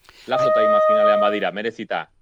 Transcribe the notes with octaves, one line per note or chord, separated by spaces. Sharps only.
D#5